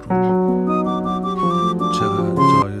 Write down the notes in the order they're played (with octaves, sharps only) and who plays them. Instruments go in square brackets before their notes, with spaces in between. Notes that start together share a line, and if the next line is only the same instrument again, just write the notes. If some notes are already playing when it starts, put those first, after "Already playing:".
[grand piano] F#3
F#3
B3
[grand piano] D#4 [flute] D#6
[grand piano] F#3 [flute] D6
[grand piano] F#3 [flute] D6
[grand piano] G4 [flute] D6
[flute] C#6
[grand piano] F3
[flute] D6
[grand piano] A3
[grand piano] D4 [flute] D6
[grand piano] G4
F3
[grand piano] C#3 [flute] C6